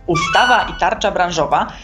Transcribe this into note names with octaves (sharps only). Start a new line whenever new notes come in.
D6
C#6
E6
F#6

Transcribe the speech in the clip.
Ustawa i tarcza branżowa